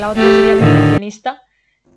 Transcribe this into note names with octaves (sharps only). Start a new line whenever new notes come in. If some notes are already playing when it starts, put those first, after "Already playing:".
A3 G4
A2 D3 D#3